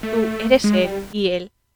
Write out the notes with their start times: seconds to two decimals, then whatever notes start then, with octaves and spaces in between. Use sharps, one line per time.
0.03 A3
0.64 G#3
0.84 G3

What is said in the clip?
Tú eres él y él